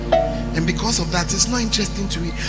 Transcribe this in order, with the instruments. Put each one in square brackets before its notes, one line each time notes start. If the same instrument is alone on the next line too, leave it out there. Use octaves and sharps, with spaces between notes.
[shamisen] D#5 E5 F#5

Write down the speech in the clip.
And because of that, it's not interesting to read.